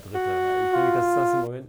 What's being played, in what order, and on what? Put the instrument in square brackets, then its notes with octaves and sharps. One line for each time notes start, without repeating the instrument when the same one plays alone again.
[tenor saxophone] F#4
[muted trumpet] F4